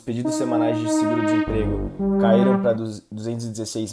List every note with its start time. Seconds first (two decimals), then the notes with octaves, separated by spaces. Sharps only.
0.25 D#4
1.47 G1
1.99 G3